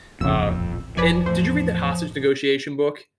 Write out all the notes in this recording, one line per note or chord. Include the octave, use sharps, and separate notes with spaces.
D#1 A1 F2 A#2 C#3 E6
F1 F3 B4 D5 G#5
E2 A2 C5